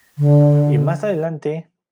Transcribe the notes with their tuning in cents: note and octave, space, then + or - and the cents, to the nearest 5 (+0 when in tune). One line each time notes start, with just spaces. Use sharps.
D3 -5